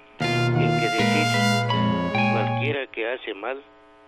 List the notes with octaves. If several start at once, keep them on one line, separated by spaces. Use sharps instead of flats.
D#2 B2 F4 F5
D#3 F5
A#2 G#3 A#4 B4
B4
F2 C#5 B5
A#2 G5 G#5